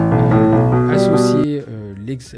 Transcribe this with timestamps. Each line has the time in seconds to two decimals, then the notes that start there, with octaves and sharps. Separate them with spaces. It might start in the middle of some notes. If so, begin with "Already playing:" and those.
Already playing: A1
0.12 B1
0.31 A2
0.52 B1
0.72 B2
0.93 G3
1.13 B2